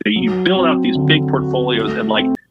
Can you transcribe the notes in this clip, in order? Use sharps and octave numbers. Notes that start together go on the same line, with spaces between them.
F#3
C4
D3
F#4
A3
C4